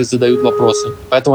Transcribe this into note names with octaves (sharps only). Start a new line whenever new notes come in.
G#4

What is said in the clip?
и задают вопросы. Поэтому